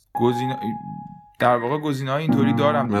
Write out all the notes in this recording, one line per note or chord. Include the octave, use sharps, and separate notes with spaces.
G#5
A#6
A#2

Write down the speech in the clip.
گزینه در واقع گزینه های اینطوری دارم دیگه.